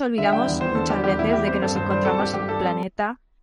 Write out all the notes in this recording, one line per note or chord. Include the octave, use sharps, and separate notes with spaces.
D3 E5
G3 G5
E2
E2 C5
D3 A4
G3 G4
E2 G4
E2 E4
G3 G4
C4 C5
G2 A4
G2 C5
G3 C5
C4 A4
G2 G4
G2 G4
G3 A4
C4